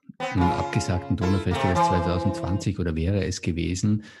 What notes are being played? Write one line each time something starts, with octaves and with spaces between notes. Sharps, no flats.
B3 C4
C#3 F4
E4 F4 A4
C3 A3 A#3
E3 C5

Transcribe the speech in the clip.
nun abgesagten Donaufestivals 2020 oder wäre es gewesen,